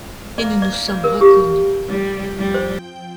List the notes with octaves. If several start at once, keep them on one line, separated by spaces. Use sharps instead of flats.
A#3 D5
D5
A#3 D5
A#4
G4
G3
G3
C5